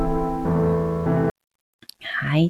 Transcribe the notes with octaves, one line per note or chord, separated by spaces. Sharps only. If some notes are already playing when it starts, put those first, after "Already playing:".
Already playing: E3 C4 E4 A4
E2 E3 A3
C3 E3 A3